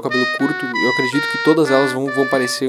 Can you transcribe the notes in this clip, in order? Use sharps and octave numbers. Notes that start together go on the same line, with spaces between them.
D#5
F#4
B5
A#4
D4
D5